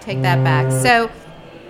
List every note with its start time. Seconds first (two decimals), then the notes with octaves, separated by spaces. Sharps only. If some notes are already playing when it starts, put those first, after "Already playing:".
0.11 C3